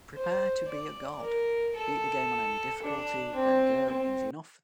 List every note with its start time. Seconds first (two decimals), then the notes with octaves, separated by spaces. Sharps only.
0.15 C5
0.68 D5
1.22 A#4
1.75 A4
2.83 D4
3.35 C4
3.89 C4